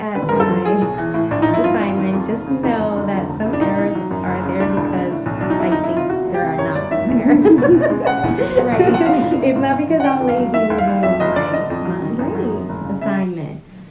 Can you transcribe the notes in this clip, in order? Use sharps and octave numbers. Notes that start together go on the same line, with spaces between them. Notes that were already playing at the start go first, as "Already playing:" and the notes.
D3 B4
F#2 A#4
A4
F3
A2 G#4
B1
E3
A2
A#1 D4
D#4
F3
E4
G2 F4
G#1
D#3
F2
F1
C#3
F2 D#4
F#1
D3
F2
F1
C#3
D4
A#2 D#4
C2
F#3
F#2
F#1
C#3
D2 D4
E1
C#3
A2
B1
F#3 D4
D#4
F2 E4
F#1 D#4
E4
C3 F4
E2 F#4
F1
G4
C3
F#2 C#5
G1 D5
D#3 E5
E2
F1
C#3
B2
E2
G#3
C#3 F#5
E2
F#3
A#2
B1
F3 F#5
E2 F5
E1
C3
G#2
G#1
F3
F#5
D3 G5
F2
F5
F#3
D#3 E5
D#2
F5
G3
F2 E5
F#1 D#5
D3 D5
D3 D#5
F2
F#3
D#3
F#2
F#3
F#2
F#1
C#3
C#3 E5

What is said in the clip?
at my assignment, just know that some errors are there because I think there are not there. right. it's not because I'm lazy reviewing my my right. assignment.